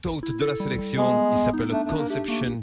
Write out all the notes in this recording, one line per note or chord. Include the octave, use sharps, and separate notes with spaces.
E4
A4
G3
G3
G#3 B3
B3
B3
D#4
A3 D4
A3
D4
A#3
A3 G4
A3 A#3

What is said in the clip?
Thought de la sélection, il s'appelle Conception